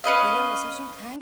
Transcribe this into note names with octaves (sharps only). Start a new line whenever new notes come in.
C#4 B4 D#5 F5